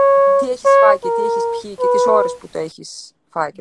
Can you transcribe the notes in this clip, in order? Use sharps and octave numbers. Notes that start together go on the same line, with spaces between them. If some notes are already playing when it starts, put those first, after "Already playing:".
Already playing: C#5
C#5
A#4
B4